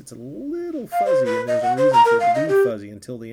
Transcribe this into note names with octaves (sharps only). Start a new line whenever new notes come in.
F5
C5
B4
D#5
F#5
C5
A#5
A#4
F5
D#5
G4